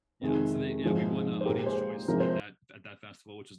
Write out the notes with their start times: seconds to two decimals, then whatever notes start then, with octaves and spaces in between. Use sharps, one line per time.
0.21 F2 C3 D#3 G#3
0.83 G#2 F3 G#3
1.41 C5
1.45 A#2 G#3 G4 A#4
1.66 G#4 C5
2.08 C3 F3 G#3 A#4
2.20 C5